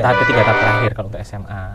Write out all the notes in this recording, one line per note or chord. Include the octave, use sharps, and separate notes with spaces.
B4 D5
G#2 A#3 B3 D4 D#4 A#4
G2 C3 G3 D5 D#5 F#5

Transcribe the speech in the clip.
Tahap ya? ketiga, tahap terakhir kalau untuk SMA.